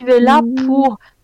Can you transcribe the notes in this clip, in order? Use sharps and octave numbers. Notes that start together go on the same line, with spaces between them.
A#3
C4